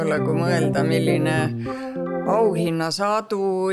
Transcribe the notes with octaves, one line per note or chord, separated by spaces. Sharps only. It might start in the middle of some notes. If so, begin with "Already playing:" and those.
Already playing: G3
A4
C3 G4
G3 F4
C3
F3 F4
A#2 G4
C4 G4
F3
G4
A3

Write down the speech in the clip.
ole, kui mõelda, milline auhinnasaadu